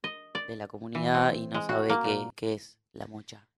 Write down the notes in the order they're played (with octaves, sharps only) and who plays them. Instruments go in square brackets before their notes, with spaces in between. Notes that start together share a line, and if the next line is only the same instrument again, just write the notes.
[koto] D#5
D5
E3
C4
G#3
F#4
A#3
A#2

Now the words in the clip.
la comunidad y no sabe qué, qué es la mocha.